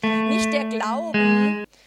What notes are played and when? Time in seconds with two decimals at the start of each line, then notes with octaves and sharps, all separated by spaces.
0.04 A3
1.14 G#3